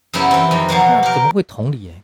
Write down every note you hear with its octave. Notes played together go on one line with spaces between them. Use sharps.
F#2 C#3 G3 B3 E4 G4
E3 C4
F2 D#3
B2 F3 F#3 F#4
G4 A#4